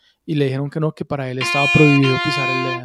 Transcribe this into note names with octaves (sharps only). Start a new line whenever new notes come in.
F4
F4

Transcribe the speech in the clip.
Y le dijeron que no, que para él estaba prohibido pisar el,